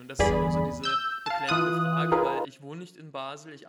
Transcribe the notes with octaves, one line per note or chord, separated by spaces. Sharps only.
G1 E2 G2 G#4 D5 B5
E6 G6
F5 A5
E3 F4 D#6 F#6
D#4 F4 G#4 A#4 B4